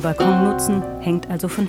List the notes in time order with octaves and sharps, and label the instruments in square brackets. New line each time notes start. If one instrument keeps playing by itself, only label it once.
[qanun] C4 F#4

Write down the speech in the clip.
Balkon nutzen, hängt also von